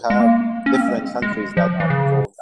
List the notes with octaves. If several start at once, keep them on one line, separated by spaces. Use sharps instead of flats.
G#3
A#3
C#4
C4
A#3
G#3
G#3
F3
E3
C#3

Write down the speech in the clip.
have different countries that are involved.